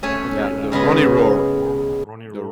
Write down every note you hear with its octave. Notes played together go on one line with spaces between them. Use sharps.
A3 C#4 C#5 G#5 A5
C#3 G#3 B3 G#4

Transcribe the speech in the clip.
ja, de Ronnie Roar. Roar- Ronnie De Roar.